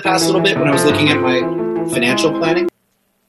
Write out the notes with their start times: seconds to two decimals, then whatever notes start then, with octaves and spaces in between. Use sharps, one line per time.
0.04 E3 G#4
0.21 E3
0.38 E3
0.56 C3
0.72 F3 A4
0.90 G#2
1.07 C4 F4
1.24 C4
1.41 E3
1.58 A3
1.76 E3
1.92 C3
2.09 G#3 E4
2.20 E4
2.27 C4
2.32 E4
2.44 E4 F4